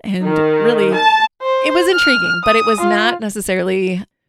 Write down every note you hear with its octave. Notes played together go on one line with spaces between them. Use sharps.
D#3
A5
C5
F6
D#6
F4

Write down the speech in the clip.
And really, it was intriguing, but it was not necessarily